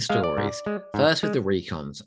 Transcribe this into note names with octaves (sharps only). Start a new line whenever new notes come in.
G#3 F5
D5
G#2
G#3
G#2
G#3